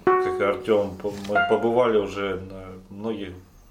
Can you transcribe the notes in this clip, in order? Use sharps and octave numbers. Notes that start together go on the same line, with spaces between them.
F#4
F5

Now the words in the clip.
как и Артем, мы побывали уже на многих